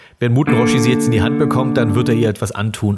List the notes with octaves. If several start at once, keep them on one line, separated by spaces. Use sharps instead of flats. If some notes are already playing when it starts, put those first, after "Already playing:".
D3 A#3 A4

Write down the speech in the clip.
wenn Muten Roshi sie jetzt in die Hand bekommt, dann wird er ihr etwas antun.